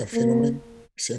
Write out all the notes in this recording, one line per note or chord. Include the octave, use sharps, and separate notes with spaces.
A#3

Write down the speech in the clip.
un phénomène. Un